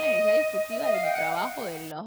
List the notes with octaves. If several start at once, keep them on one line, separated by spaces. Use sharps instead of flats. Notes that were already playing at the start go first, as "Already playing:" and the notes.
Already playing: D#5
E5
D#5
F5
G5
F#5